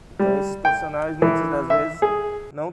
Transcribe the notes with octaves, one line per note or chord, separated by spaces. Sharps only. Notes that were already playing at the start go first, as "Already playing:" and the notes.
G3
G5
E3
E5
G#4